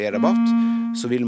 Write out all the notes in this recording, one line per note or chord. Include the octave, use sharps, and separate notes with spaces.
A#3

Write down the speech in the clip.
å gi rabatt, så vil